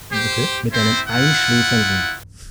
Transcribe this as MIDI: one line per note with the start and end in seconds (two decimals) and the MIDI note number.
0.10 0.58 67
0.10 0.58 72
0.72 1.00 60
0.72 1.00 64
0.72 1.00 72
1.07 2.15 64
1.07 2.15 65
1.07 2.15 78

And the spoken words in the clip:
Okay. Mit einem einschläfernden